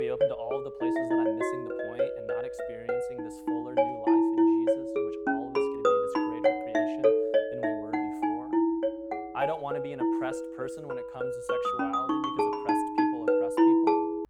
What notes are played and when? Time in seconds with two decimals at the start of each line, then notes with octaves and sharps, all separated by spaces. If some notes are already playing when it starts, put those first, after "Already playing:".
Already playing: A4
0.21 C#5
0.51 G#4
0.80 E4 D#5
0.96 E5
1.11 E4 D#5
1.26 C#5
1.40 F#4 D#5
1.70 B4
1.79 D#5
1.99 B4 C#5
2.29 B4 D#5
2.59 B4 E5
2.89 B4 F#5
3.18 D#4
3.48 D#4
3.77 C#5 G#5
4.07 E4 A5
4.38 E4
4.67 C#5
4.96 G#4
5.27 C#4
5.55 G#4 B5
5.85 B4 D#6
6.15 D#4 B5
6.44 C#5 F#5
6.75 D#4 E5
7.04 A4 C#5
7.34 C#5 D#5
7.63 D#4 E5
7.93 D#4 F#5
8.22 D#4 G#5
8.53 E4
8.83 C#5
9.11 G#4 F#5
9.41 C#5 G#5
9.71 B4
10.01 E4
10.31 B4
10.61 B4
10.90 B4 B5
11.20 B4
11.49 B4 C#6
11.65 D#6
11.79 C#4 B5
11.93 D#6
12.09 D#4 C#6
12.24 C#6
12.39 G#4 A5
12.53 B5
12.69 D#4 A5
12.98 D#4 A5
13.28 B4
13.57 E4 B5
13.87 G#4 A5